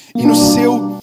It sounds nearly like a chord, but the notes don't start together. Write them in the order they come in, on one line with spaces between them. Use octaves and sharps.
A#3 B2 D4 G3